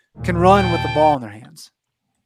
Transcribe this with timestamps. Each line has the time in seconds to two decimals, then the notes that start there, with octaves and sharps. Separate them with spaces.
0.17 D#2 A#2
0.56 G5 A5